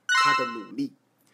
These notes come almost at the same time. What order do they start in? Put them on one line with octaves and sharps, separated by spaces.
F#6 A#6 C6 E6